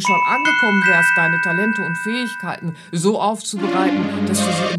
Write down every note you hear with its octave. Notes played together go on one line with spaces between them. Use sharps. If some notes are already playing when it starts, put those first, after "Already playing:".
B5 C#7 E7
F#6 C7 C#7 G7
G6 B6 E7
C#4 D4 F4
G2 G#3
C5 D5 D#5 F5 C#6 D6